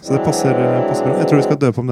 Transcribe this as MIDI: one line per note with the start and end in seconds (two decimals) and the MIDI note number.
0.04 1.52 52
0.04 1.52 54
0.04 1.52 56
0.04 1.52 60
0.04 1.52 62
0.04 1.52 64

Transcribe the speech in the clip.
Så det passer, passer bra. Jeg tror vi skal døpe om